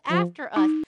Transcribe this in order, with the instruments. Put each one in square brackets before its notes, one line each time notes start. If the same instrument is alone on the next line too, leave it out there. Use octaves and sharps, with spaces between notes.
[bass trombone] F3
[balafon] D#4